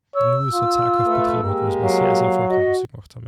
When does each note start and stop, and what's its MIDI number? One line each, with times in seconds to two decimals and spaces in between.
0.15 0.39 73
0.15 1.66 88
0.54 1.45 65
1.06 1.38 57
1.06 1.38 71
1.42 2.38 56
1.42 2.38 58
1.42 2.38 67
1.83 2.61 54
1.83 2.45 77
2.49 2.83 66
2.49 2.74 75